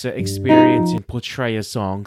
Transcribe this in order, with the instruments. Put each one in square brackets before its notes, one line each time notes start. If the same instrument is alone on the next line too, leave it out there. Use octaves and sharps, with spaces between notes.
[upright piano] G2
[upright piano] G3 C#4 F4 [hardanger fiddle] D#4
[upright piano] F3